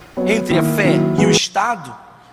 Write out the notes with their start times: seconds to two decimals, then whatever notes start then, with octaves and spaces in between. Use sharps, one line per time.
0.17 F#3 B3 F#4 C#5
0.50 D#3 A#3 E4
0.84 D#3 F#3 A#3 E4
1.18 E3 G#3 B3 F#4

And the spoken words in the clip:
entre a fé e o Estado,